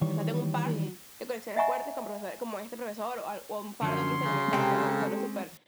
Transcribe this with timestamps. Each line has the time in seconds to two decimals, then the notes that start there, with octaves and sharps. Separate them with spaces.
0.01 D#3 E3 G3 C#5
1.56 D#5 E5 F#5 G#5 A#5 C#6
3.82 F#2 D3 F3 C#4 C6
4.23 C#3
4.53 C3 G#3 C4 C#4 A4